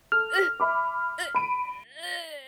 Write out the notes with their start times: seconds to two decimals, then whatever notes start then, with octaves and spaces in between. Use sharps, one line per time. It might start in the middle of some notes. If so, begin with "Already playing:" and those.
0.12 A4 F6
0.60 E5 B5 D6
1.35 B5 D7 D#7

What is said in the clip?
呃呃